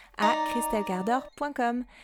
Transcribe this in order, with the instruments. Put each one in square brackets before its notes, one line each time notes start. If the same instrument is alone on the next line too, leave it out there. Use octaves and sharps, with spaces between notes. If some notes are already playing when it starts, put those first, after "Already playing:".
[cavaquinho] D#4 D5 A#5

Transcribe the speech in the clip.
à christelcardor.com.